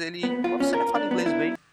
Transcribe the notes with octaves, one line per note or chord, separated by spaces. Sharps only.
B3
F4
C#4
A#4
D4
B3
E4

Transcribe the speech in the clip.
Ele, você já fala inglês bem?